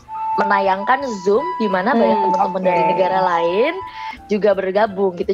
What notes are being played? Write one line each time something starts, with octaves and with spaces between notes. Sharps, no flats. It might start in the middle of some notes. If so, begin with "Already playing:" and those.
A5
B5
B5
A5
A5
G#5
A5
B5
A5